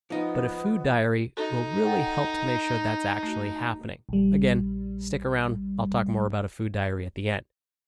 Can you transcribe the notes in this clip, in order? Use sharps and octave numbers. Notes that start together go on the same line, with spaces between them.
F3 B3 D#4
D#4 F#4 A4
A4 F#5 G5
A3 F#4
A#1 G3